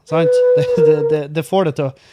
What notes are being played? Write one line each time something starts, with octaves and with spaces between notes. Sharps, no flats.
B4
B4
A#4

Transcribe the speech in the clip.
Sant? Det, det, det, det får det til å